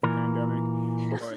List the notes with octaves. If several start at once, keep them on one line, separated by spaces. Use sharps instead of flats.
A#2 E3 A#4